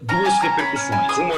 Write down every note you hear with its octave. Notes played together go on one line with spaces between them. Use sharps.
C#4 A#5
G4 G#5
C#4 A#5
C#4 B5
C#4
E4 G#5
G#4 D#6